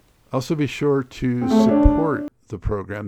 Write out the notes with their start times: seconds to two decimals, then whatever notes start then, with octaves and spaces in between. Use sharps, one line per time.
1.41 C4
1.51 A3
1.60 C#5
1.69 D4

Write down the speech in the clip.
Also, be sure to support the program.